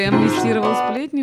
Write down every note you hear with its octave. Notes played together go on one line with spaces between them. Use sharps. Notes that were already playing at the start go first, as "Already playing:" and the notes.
G#2 F3 C4
F#4
B3 D4